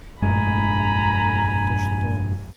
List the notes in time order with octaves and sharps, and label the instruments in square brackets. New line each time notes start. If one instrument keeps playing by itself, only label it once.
[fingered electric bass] F1 A#1 G#3 [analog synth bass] G2 [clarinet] G#5 [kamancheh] A#5 B5